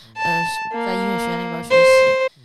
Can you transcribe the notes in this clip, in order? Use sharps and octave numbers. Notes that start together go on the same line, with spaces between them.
A5
A#3
C5